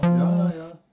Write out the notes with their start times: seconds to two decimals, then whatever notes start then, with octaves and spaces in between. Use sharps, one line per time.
0.03 F3